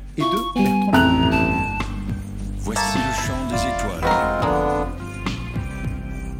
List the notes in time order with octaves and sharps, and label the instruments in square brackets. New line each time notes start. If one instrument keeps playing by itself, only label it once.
[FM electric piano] E4 F4 [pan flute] C#6
[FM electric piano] G3 B3 [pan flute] G#5
[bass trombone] A1 [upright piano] F2 F#6 [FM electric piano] E5 [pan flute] A#5
[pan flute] A5
[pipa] A3 A#3 [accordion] A5
[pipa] E4
[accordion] F4 D5 F5
[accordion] G#3 C4 F4 [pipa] B3 F#4 A#4
[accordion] D3 B3 D4 [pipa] G#3 A#3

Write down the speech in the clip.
et de Bertrand Belin. Voici le chant des étoiles.